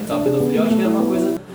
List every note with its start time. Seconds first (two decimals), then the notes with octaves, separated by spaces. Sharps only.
0.11 D4
0.26 G#4
0.40 B3
0.55 A3
0.70 A3
0.85 E4
1.00 B3
1.14 E4